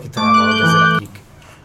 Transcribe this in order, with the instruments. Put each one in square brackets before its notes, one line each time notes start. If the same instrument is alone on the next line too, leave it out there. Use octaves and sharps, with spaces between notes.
[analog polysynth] A3 D6
F#6
A3
G6
E3
G6